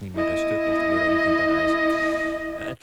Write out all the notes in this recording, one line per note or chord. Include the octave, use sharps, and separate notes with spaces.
E4 D#5